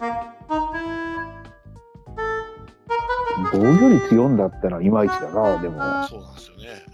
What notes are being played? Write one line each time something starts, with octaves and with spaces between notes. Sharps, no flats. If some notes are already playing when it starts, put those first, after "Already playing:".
A#3
D#4
E4
A4
A#4
B4
A#4
G#4
G4
F#4
D4
C#4